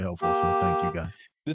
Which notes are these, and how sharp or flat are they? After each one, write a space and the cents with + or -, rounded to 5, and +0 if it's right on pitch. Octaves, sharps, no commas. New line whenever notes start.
A#3 +0 G4 +0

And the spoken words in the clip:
helpful. So thank you guys. the